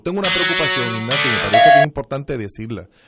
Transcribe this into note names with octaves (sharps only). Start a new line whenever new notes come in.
F#3
D3 A3
C#5 E5 F5